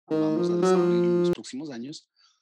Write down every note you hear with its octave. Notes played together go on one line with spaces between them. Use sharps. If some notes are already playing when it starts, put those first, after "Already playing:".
D#3
F3
F3
F#3
F3